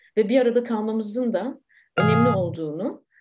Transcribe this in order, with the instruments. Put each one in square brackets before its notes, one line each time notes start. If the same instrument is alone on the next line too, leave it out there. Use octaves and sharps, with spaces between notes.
[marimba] G#2 C3 E3 [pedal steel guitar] G#4 F5